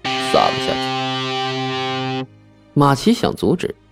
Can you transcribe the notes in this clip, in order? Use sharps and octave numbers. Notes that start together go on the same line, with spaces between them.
C3 G4